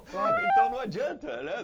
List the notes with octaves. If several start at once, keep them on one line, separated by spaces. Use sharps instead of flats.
C#5
E5
F5
G5